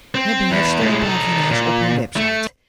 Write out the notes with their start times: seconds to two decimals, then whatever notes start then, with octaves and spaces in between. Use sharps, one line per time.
0.15 C4
0.51 E2
0.82 A2 G#3
1.03 D#4 A4
1.51 A#2
2.16 A3